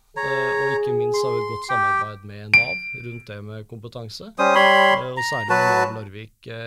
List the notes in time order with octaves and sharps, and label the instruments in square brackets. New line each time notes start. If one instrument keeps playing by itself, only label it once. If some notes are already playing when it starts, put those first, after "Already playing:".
[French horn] G#4 [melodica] C#5 A#5
[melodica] C6
G4 G5
[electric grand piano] D7
[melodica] G3 C#4 C5 D#6
G3 C#5 B5 C6
A#5
F#3 F#4 B4 A5